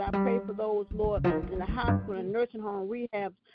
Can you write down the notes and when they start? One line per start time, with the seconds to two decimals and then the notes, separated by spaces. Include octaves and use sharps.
0.07 F3
0.13 G3
0.91 F3
1.04 D#3
1.17 C#3
1.24 F3
1.30 D#3
1.43 F3
1.55 G3
1.69 D#3
1.83 F2
1.88 G2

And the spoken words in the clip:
I pray for those, Lord, in the hospital and nursing home rehab,